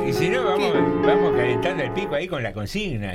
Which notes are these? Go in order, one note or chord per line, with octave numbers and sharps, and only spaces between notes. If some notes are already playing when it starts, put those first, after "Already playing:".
Already playing: G#2 F3 G#4
F#4
G#4
F#2 D3 F3 A4
G#4
F#4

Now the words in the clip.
y si no, vamos, ¿qué? vamos calentando el pico ahí con la consigna.